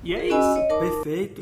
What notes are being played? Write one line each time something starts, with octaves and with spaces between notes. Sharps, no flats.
G#4 A#4
C#4 F#4 D#5 G#5 B5 E6
C#5 D#5
D#4 A#4 A5 D6